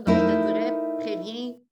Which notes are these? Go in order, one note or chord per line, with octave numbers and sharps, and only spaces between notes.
A3 D#4 E4 A#4 C5